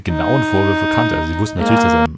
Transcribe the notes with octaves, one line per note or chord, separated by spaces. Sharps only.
D#4
A#3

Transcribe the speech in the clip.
genauen Vorwürfe kannte. Also sie wussten natürlich, ja. dass er im,